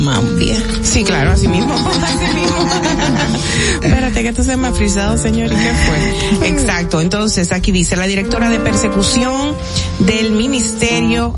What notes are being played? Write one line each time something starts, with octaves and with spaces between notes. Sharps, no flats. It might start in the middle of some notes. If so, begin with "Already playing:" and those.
A#3
A3
G3
E3
F3
E3
F3
F3
E3
E3
D3
A#3
F3
D3
D3
E3
D3
G3
G3
A#3
C4
A#3
D4
C4
D4
C4
A#3
A3
E3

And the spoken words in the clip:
Mambia? Sí, claro, así mismo, así mismo. Espérate que esto se me ha frisado, señor, ¿y qué fue? Exacto, entonces aquí dice la directora de persecución del Ministerio,